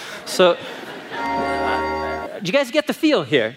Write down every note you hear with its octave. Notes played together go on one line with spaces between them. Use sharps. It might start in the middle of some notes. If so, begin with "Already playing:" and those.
D#2 C#4 F5 A#5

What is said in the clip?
So, uh, do you guys get the feel here?